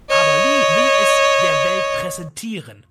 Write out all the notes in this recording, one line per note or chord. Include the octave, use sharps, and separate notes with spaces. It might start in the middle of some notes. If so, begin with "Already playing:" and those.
C#5 D#5